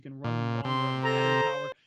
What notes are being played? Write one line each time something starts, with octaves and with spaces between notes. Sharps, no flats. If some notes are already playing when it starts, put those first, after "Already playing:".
A#2
C3 C6
A4 C5 A#5